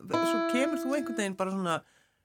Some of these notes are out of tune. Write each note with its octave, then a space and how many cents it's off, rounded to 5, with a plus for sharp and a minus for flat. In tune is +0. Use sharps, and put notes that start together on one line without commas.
E4 +15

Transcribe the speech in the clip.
svo kemur þú einhvern veginn bara svona,